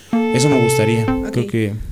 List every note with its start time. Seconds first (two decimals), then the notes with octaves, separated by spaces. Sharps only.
0.13 A#3 A4
0.52 C3
1.08 C4